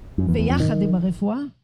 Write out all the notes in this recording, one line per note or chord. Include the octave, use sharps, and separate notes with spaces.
F#2
E2
E2
F2
D#3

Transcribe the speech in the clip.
ויחד עם הרפואה